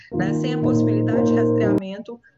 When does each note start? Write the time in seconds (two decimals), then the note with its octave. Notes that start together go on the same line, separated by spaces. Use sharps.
0.12 D#3 A#3 F4 A#4
0.62 A#2 A#3 D#4 C5
1.11 A#2 A#3 D#4 C5
1.62 G3 D#4